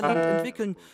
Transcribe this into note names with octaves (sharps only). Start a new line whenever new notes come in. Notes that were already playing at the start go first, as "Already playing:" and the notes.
D3
A#3
E3